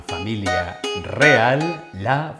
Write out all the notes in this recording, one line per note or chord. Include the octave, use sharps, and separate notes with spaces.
G#4
D#5 F#5
G#4
D#5 F#5
G#4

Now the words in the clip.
familia real, la